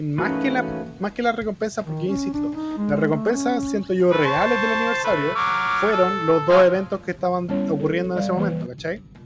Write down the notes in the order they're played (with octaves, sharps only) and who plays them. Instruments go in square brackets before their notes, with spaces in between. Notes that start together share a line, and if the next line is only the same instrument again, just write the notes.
[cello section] E3 C#4 [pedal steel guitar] A3 A#3 B4 [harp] D#4 F#4
[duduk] D#3
C#4
D4
D#4
G#3
A3
C#4
[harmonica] A3 B4
C5 A5 C#6
A3 B4
F#3 D6 F6
A4
F3 G#3 F4
[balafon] G3 B3 C#4 E4 C#5
A4
G3 D5 F5
E3 A#3 B4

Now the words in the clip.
Más que la más que las recompensas, porque yo insisto, las recompensas, siento yo, reales del aniversario, fueron los dos eventos que estaban ocurriendo en ese momento, ¿cachai?